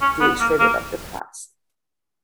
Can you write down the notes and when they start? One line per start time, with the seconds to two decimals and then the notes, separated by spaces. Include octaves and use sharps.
0.02 C#4
0.21 B3
0.40 A#3
0.59 A#3